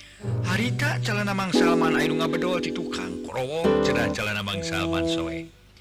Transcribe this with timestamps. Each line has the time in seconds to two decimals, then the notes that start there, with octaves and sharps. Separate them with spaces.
0.19 A#1 G2 A#2 G#3
0.61 B2
1.54 B3 D4 E4 F#4 G#4 B4
3.64 D#2 G3 C4 D4 A4 B4
4.54 E3